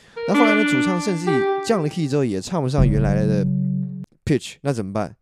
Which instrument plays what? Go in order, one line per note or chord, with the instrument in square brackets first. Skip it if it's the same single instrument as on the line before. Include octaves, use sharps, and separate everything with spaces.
[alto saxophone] A#4
D4
G4
[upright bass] C#3 F#3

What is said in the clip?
那后来呢，主唱甚至降了 key 之后也唱不上原来的 pitch，那怎么办？